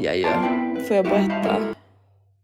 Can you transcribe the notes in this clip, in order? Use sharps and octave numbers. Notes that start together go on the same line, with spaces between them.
B3 F4 A#4 C5 D5 A5
B3 C4 E4 B4 G5
B4
G3 D#4 E4 F#4 G4
C5 D#5 F5 A5 B5
G#3 E4 F#4 G4 A4 A#4